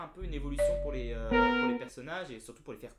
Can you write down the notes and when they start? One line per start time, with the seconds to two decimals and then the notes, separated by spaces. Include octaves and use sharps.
0.21 F#1
0.59 D5
1.31 B3 A#4